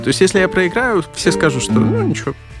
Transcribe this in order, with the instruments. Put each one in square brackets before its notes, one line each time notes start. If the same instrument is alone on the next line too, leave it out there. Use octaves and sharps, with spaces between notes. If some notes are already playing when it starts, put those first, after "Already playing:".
Already playing: [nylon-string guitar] A#2
G3 D4 A4
D3
G3 D4 G4 A#4
A2